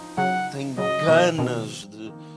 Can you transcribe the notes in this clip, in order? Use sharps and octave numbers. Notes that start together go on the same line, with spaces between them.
C#3 F#3 F#5
C#3 F#3 D#5
B2 D#3
B2 D#3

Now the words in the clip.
tem ganas de,